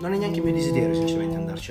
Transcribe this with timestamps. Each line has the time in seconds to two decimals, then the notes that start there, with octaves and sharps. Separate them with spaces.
0.16 E3